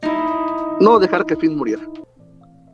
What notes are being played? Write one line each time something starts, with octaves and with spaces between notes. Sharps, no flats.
D#4 E4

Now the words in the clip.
No dejar que Finn muriera.